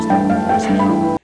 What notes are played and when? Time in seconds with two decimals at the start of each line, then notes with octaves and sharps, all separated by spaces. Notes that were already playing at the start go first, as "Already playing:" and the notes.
Already playing: G2 E3 A3 A5 B5
0.10 G2 G5
0.30 A3 F5
0.49 A3 G5
0.69 G2
0.79 B5
0.89 E3